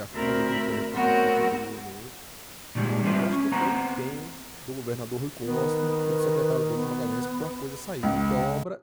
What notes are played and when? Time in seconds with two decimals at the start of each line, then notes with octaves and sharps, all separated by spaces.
0.12 D2 C4 A#4 E5 B5
0.94 F#3 A3 B3 C4 F#4 A#4
2.75 A#2 D#3 E3 G3 G#3
3.03 G3 C4 D4 F4 B4 E5
3.32 C#4
3.52 B3 C4 B4 C5 F#5 A#5
5.43 D#3 B3
6.07 B4
6.74 B3
8.03 C#2